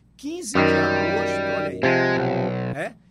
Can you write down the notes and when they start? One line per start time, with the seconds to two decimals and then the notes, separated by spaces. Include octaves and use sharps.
0.55 F#2 D#3 G3
1.83 C3 F3 G#3
2.16 B1